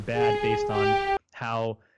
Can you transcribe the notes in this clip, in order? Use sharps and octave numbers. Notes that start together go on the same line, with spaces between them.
G#4
G4